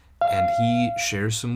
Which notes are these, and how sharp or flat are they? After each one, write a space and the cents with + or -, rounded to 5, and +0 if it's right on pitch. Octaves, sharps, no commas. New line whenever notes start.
F5 -25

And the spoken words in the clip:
and he shares some